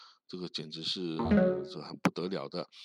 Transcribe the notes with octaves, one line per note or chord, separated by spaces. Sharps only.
A#2
E2
G#3
F#3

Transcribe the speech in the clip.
这个简直是这很不得了的。